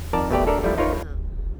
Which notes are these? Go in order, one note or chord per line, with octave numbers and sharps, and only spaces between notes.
F2 D#3 A#4 D5 A5
B2 A3 G4 D5
D4 A4 A#4 D5
F3 G3 A3 E4
D#4 F4 A#4 B4 C#5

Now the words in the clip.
そういう手間が